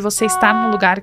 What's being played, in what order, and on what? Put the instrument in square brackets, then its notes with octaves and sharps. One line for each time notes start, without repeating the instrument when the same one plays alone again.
[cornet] F#4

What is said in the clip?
você estar no lugar